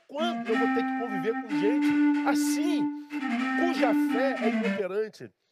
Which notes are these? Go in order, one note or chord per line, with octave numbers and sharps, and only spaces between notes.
A#3
A#3
C4
D4
D4
D4
D4
D4
C4
A#3
C4
D4
C4
C4
A#3
A3
G3